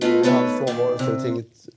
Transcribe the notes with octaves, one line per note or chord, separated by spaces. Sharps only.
A3 B3 F4 D#5
D#3 A3 B3 B4 C#5
A#2 D#3 D5
C3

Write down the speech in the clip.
i hans frånvaro så är det